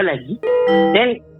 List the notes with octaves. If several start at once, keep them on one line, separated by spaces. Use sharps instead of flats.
A4 B4
G3 E4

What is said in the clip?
berlari. Then